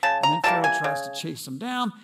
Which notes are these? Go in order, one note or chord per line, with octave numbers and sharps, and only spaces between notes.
C#3 A5
A#5
E3 G3 A#3 A5
G#5
C#3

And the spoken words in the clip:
And then Pharaoh tries to chase them down.